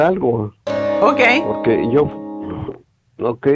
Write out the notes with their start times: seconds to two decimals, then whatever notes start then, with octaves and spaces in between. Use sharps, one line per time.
0.67 G#2 C#4 D#4 D5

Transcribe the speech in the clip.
algo. Ok. Porque yo... Ok,